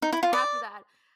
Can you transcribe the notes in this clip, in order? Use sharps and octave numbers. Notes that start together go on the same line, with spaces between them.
D#4
E4
F4
D5